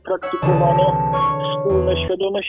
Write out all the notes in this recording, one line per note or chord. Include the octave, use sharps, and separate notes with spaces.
C#5 F#5 E6 B6
C2 D3 E3 G#4 A5
C#5 C#6 F6
E2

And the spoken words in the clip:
praktykowano wspólne świadome